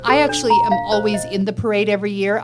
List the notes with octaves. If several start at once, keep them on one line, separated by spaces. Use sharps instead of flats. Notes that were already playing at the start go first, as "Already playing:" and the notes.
Already playing: C5
A4
D4
A#5
F5
C5
D#5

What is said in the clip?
I actually am always in the parade every year.